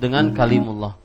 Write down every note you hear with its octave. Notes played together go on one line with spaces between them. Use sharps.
A#2 G#3 D#4
A#2 G#3 C#4